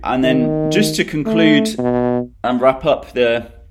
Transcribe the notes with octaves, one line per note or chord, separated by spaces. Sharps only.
D#3
A3
B2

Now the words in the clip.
And then just to conclude and wrap up the